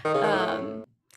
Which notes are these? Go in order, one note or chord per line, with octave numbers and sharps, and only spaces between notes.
D#3
C#3
D#3
A2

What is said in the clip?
Um,